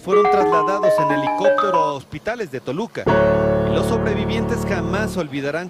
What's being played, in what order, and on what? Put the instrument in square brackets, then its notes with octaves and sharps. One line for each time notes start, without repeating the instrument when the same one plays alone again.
[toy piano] G#4
F#5
D#4
C6
D#5
B5
D4
G#5
C#5
D#6
B5
[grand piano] D1 A3 C#5 A#5 F#6